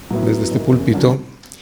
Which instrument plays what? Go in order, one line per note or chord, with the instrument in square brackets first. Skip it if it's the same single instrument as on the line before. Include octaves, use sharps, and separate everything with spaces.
[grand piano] A2 [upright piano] F#3 B3 E4
[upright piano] F#1 [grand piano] G#2
[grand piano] E2
F#2
[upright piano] D3 F#3 C#4